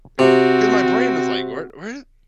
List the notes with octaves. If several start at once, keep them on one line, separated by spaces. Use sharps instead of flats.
C3 C4 F#4